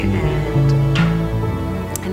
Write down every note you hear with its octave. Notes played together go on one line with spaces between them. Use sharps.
G2
D2
C#3
E3
A1
C2